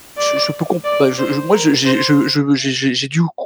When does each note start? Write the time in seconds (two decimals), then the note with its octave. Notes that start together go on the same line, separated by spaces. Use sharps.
0.17 D5
0.84 D5
1.18 C5
1.51 A#4
1.85 C5